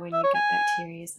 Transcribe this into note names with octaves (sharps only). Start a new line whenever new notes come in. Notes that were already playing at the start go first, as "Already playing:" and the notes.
E5
C#5
G#5